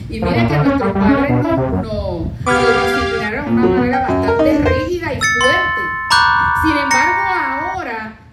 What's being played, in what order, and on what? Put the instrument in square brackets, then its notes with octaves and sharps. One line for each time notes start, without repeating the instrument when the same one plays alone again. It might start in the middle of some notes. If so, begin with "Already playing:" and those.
[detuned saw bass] F3
A#2
D3
C#4
G3
G3
C#4
B2
E4
C3
F#2
[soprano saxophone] B3 [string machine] G4 F5 [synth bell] D6 F6 G#6
[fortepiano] A#2
F#3
B3
G5
F#2
A#4
D#4
D4
C5
[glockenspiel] E6 A6 C#7
C6 A6
A#5 B5 C#6 D6 F#6 G6
A#5 A#6 C#7